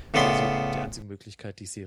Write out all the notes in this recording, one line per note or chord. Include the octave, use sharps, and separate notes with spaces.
A2 C#3 B3 D5 B5 C6